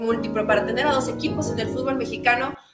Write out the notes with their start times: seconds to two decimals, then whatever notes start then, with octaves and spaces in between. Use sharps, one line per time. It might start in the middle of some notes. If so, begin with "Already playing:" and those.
Already playing: A#4
0.10 D#2 D#3 G#3 C#4
0.48 D#2 C#3 F#3 B3 B4
0.87 A#1 A#2 A#3 D#4
1.26 G#1 F#2 D#3 G#3 B3 G#4
1.46 A#4
1.65 D#3 F#3 C#4 A#4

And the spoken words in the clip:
para tener a dos equipos en el fútbol mexicano,